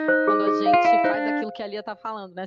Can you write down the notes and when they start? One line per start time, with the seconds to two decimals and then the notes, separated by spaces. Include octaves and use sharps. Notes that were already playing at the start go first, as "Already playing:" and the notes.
Already playing: D#4
0.08 C5
0.27 G#4
0.47 G#4
0.66 F5
0.74 F4
0.85 E4 F5
1.04 D#4 C5
1.14 D4